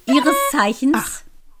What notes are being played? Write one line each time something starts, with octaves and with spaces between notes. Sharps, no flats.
E5
C6
B5
C#5